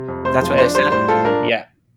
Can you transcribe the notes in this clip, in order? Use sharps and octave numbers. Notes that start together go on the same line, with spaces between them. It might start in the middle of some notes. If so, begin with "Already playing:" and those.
Already playing: C3
F2
F1 C5
F3
D4 C5
G3 C5
A2 C5
F4 A4
D4 A#4